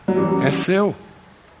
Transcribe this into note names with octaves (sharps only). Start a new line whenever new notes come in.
F#3
F#2 E3 G3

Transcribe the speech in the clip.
é seu.